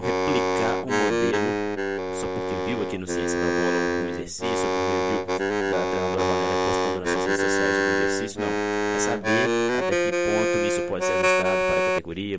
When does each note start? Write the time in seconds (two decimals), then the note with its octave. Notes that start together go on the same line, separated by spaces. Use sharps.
0.01 F#2
0.89 G#2
1.10 A#2
1.32 G#2
1.76 G2
1.98 F#2
3.08 F2
4.41 F#2
5.28 F#2
5.39 G2
5.51 G#2
5.61 G2
5.73 F#2
6.17 F#2
7.05 F2
7.16 F#2
7.27 G2
7.38 G2
8.37 G#2
9.24 A2
9.46 A#2
9.69 B2
9.81 F#3
9.91 F3
10.12 F3
11.01 F#3
11.23 F#3
11.44 F#3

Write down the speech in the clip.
replicar um modelo só porque viu aqui no Ciência da Bola algum exercício, porque viu a treinadora Ronélia postando nas suas redes sociais algum exercício, não. É saber até que ponto isso pode ser ajustado para a categoria,